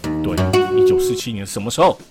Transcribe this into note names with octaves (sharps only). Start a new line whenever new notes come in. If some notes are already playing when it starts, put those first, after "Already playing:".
D#2
F#2
F#4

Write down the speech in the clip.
对，一九四七年什么时候？